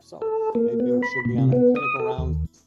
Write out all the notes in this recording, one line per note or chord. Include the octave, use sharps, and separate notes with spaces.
A4
A#3
B3
B5
A#2
C3
B3
D#6
A4
D#2